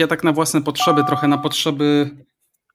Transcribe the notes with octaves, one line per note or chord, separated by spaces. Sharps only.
F#5 D6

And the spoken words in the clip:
Ja tak na własne potrzeby, trochę na potrzeby